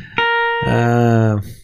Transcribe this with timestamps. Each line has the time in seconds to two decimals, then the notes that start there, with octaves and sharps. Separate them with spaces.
0.18 A#4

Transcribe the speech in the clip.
А,